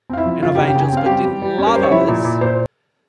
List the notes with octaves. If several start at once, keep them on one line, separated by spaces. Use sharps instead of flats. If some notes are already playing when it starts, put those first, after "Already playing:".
C4 F5
E4 E5
F3
C#3 F4 F5
G4 G5
C#3 F5
G4 G5
C#3 G#5
G5
C4 F5
G3 G4 G5
G3
G3
C#4
A#4
G3 C5
C#5
F3 E4 E5
A#2
A#2
A#2 C5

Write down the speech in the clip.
and of angels, but didn't love others,